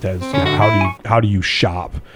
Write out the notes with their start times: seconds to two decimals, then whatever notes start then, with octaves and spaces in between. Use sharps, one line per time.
0.21 C4
0.33 D3 C#4
0.45 F#4
0.61 E4
0.81 G#5 C#6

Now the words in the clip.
That's how do you how do you shop?